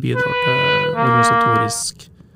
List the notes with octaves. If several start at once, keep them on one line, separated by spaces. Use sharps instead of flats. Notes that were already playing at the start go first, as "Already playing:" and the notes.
B4
A#3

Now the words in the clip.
bidrar til organisatorisk